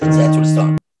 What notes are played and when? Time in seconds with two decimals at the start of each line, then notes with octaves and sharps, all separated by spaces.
0.02 D#3